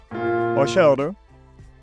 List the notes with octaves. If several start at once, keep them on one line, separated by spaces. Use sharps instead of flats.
A#2 F4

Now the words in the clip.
Vad kör du?